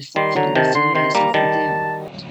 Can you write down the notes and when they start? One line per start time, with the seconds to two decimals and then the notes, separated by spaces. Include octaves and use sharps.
0.16 D#3 G3 C6
0.36 D3 F#3 A#5
0.55 C3 D#3 A5
0.75 D3 C6
0.95 C3 D#3 C6
1.14 G3 A#3 A#5
1.34 D#3 G3 A5